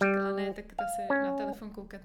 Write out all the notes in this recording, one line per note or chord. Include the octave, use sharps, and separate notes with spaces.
G3
F5
C#4